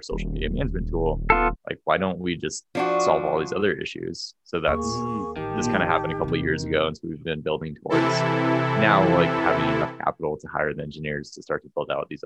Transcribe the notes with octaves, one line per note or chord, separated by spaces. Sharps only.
D#1
B3 F4 A4
F3 D4 F#4
D#2 A#3 G#4 C#6
A1 D#3 G4 G5 A5
E2 C3
C3 E3 E4 A4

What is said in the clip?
social media management tool. Like, why don't we just solve all these other issues? So that's mm, this mm. kind of happened a couple of years ago, and so we've been building towards now like having enough capital to hire the engineers to start to build out these